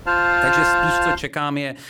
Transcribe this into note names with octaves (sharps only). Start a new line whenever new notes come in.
F4 C5 F5 A5 F6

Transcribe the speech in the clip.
Takže spíš, co čekám, je